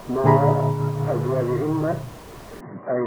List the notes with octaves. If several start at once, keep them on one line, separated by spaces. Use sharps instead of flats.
A#2 D3 G#4 A#5 B5